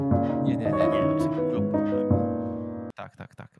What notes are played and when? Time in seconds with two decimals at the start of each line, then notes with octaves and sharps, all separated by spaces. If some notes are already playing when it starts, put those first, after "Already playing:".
Already playing: C#3
0.11 A#2
0.29 D#4
0.47 A#2
0.65 D#3 D#5
0.73 C#5
0.80 E4 D#5
0.92 C#5
1.01 D#3
1.20 E4
1.38 B3
1.56 G#2
1.74 D#4
1.92 B3
2.10 A#2